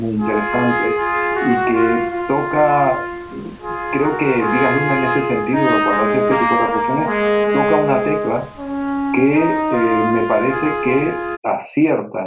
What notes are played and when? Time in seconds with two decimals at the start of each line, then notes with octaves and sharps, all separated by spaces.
0.19 F4 G#4
0.95 F4 G#4
1.34 F#4
1.72 F4
2.09 F4
3.62 F4 G#4
4.00 F#4 A#4
4.38 F4 G#4
5.52 D#4
5.91 G#3
6.29 A#3
6.67 A#3
7.05 G#3
7.44 G#3
7.81 G#3
8.58 C#4
9.34 D#4
9.72 F4
10.11 F4
10.49 F4 G#4
10.86 F4 G#4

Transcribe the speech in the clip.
muy interesantes y que toca, creo que Vigas Luna en ese sentido, cuando hace este tipo de reflexiones, toca una tecla que eh, me parece que acierta